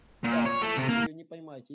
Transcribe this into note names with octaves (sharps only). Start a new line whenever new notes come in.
A#2
C#5
A3
C3
A#3